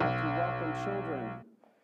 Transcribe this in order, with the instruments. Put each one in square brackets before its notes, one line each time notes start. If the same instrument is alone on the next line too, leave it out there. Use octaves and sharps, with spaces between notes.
[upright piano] B1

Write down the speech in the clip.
have to welcome children.